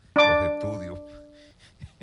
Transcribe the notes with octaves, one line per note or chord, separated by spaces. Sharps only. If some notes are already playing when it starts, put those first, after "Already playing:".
D4 D6